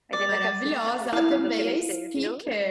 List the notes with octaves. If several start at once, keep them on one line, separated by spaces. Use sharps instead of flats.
D5
E4 F5